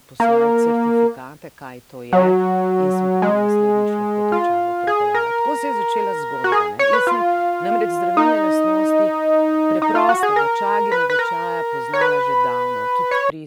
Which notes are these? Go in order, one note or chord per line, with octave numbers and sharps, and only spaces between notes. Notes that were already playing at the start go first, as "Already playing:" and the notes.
A#3
F#3
G#3
F4
G#4
A#4
F#4
G#4
C#5
B4
F4
D#4
D#4
F4
F#4
G#4
A#4
B4
B4
A#4
C#5
B4
C#5